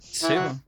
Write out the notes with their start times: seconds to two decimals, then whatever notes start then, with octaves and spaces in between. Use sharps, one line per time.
0.23 E3 E4
0.35 F#3 F#4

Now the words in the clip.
Sí, pues.